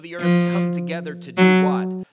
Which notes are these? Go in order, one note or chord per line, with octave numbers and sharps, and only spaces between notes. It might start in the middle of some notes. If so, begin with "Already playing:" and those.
F3
F#3